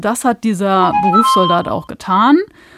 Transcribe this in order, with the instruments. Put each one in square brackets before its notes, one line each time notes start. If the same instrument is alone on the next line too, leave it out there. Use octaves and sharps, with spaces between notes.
[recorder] B5
G#5
G#5
E6
C6